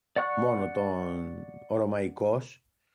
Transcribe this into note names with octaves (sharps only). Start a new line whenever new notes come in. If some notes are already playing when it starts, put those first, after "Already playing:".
D5 F#5 C#6 F#6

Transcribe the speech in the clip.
μόνο τον ο Ρωμαϊκός,